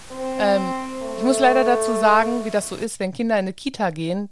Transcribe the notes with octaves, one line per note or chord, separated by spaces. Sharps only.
C4
A3